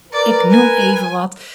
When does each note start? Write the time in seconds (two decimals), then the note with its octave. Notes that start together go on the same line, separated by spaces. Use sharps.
0.13 A#4 B4 D5
0.51 G#5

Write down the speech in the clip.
ik noem even wat.